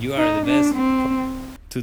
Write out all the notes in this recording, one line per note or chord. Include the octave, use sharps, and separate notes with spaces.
D#4
D4
C4